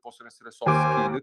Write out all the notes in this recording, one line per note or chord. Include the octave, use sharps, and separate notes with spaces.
D#2 C5 G#5 D6